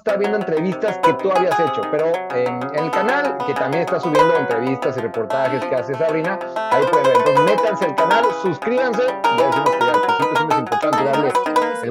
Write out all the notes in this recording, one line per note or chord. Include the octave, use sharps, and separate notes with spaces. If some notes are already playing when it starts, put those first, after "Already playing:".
C3
F#3
C3
D#3
C3
F#3
C3 B4
D#3
C3 G#4
F#3 G#4
C3
D#3
C3
F#3
C#3
F#3
C#3
B3
C#3 A4
F#3
C#3
B3
C#3
F#3
C#3
B3
C5
C#3 B4
F#3
C#3
B3
C3
F3
C3
A3
C3
F3
C3
A3
C3
F3
C3
A3
C3 B4
C5
F3
B4
C3 C5
A3 B4
C5
C#3 B4
E3 C5
B4
C#3
G3
C#3 B4
E3 A#4
B4
C#3
G3
C#3
E3
C#3
G3
C#3 A#4
E3 B4
C#3 A#4
B4
G3
A#4
D#3
B4
F#3
A#4
D#3 B4
A#3 A#4
D#3 A4
F#3
G#4
D#3
A4
A#3
D#3 A#4
F#3
B4
D#3
B4
A#3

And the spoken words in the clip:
estaba viendo entrevistas que tú habías hecho, pero em, en el canal, que también está subiendo entrevistas y reportajes que hace Sabrina, ahí pueden ver. Entonces, métanse al canal, suscríbanse, ya decimos que al principio siempre es importante Además, darle quiero que el se